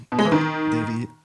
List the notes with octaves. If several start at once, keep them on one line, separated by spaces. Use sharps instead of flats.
B2
G#3
E3
D#3